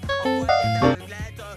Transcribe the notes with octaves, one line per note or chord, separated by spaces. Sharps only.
C#5
C4 A4
D5 D#5 F5 F#5
A2
C3 D4 A#4 C#6